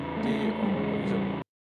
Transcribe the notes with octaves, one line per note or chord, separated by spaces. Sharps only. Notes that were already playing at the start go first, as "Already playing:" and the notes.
Already playing: E2 C#3
A3
A#3
A3
A3
G3
E2 C#3 G#3
G3